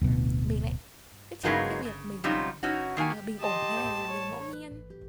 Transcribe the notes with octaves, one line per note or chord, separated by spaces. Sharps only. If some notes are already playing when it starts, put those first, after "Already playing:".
D1 B2
C#3 F#3 G#3 A#3 B3 D#4
C#3
F#2 C3 G3 C#4 D#4 F4
C#4 D#4 E4 F#4
D#3 A#3 F#4 G#5
G4 D#5 A5 C6
C#5